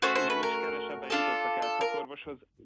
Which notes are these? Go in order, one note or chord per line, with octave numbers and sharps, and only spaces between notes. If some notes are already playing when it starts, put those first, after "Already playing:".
A3 C#4 F#4 C5
C5
B4
A#4
D4 F4 A4
A4
A#4